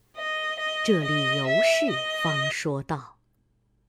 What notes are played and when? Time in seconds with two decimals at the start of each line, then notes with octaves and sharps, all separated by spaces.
0.17 D#5
0.59 D#5
1.04 D#5
1.47 E5
1.91 D#5